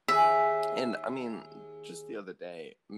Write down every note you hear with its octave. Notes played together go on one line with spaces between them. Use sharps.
D#2 G#4 E5